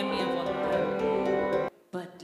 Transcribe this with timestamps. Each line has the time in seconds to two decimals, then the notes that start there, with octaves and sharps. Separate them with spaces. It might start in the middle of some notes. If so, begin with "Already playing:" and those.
Already playing: C4
0.11 B4
0.19 F#4
0.28 C5
0.46 G3 D5
0.64 B4
0.72 G3 C5
0.81 B4
0.99 C4 A4
1.12 G4
1.25 F#4 G4
1.38 B4
1.52 G3 C5